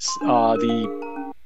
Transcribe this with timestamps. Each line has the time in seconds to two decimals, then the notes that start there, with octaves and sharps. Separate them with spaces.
0.08 C6
0.21 D4
0.36 C#5
0.56 A#4
0.69 F5
0.84 G#4
1.02 A#5
1.16 C#4